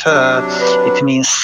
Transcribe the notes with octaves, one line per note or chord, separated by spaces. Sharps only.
C3 F#3 D4
B4